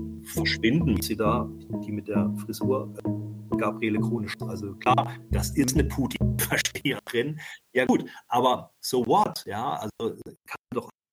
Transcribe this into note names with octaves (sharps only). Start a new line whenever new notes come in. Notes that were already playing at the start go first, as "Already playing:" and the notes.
Already playing: E2 D#3 A3 E4
E2 D#3 A3 E4
E2 D#3 A3 E4
E2 D#3 A3 E4
A2 G#3 D#4
A2 G#3 D#4
A2 G#3 D#4
A2 G#3 D#4
B2 A3 E4
B2 A3 E4
B2 A3 E4
B2 A3 E4
C#2 B2 G#3
C#2 B2 G#3
C#2 B2 G#3